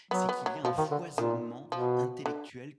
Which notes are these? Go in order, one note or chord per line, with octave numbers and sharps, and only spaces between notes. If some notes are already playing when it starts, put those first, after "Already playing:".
F#3 B3
B3
F#3
B2 F3
D#3
D3
A#2 D#3
B2 F3
D3